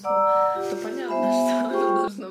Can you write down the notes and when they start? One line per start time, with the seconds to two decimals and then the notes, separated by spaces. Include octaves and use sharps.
0.04 D5 F#5 A#5 D6 E6
0.55 F4 G4
1.08 B3 C5 E5 G#5 B5
1.70 F4 G4 G#4 C5 G5 C#6